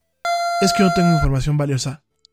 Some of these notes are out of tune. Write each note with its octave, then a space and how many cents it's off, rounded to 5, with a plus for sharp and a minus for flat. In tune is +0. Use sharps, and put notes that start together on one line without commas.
F5 -20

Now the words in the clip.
Es que no tengo información valiosa.